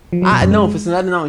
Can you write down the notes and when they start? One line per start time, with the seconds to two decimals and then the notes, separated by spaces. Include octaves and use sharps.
0.13 F3
0.22 F#3
0.32 B2
0.42 F#2
0.51 G#3